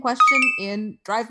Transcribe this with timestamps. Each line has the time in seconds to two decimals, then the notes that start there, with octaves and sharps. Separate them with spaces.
0.20 D#6
0.28 C#7
0.35 D7
0.42 E7